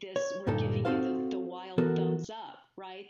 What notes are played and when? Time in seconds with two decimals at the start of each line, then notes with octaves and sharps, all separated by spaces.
0.16 C#5
0.47 D2 G2 A#2 G3 D#4 A4
0.85 C4 D#4 F#4 A4 C5 F5
1.78 E3 B3 F#4 A4 A#4